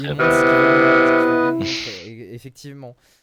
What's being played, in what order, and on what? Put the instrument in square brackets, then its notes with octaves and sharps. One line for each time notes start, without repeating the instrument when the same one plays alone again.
[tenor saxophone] C3 [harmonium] B3 B4 D#5 [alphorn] E4